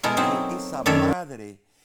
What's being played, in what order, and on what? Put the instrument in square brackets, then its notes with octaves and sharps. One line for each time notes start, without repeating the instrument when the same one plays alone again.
[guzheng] B2 G#3 E4 A4 A#4
F#3 C4 D#4
F#2 D#3 A4 C#5 D5 E5